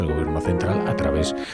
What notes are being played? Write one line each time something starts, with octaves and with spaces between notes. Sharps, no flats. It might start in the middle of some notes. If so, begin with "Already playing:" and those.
Already playing: B3
F#4
D#4
G#4
F3 A#4
F#4
G#3 G#4
C#5
C#4 C#5
D#5
F4